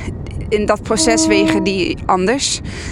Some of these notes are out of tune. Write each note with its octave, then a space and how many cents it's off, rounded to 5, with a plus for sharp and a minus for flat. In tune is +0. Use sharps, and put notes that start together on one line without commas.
D#4 +45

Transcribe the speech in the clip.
in dat proces wegen die anders.